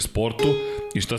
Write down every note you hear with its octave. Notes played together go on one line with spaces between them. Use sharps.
G#4